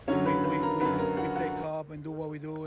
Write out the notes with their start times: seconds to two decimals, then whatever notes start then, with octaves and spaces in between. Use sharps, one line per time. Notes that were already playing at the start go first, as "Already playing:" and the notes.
0.08 F#2 D3 F#3 C#4 C#5
0.26 B4 B5
0.44 B4 B5
0.63 A#4 A#5
0.81 F#2 D3 F#3 B4 B5
0.99 A#4 A#5
1.17 F#4 F#5
1.35 F#4 F#5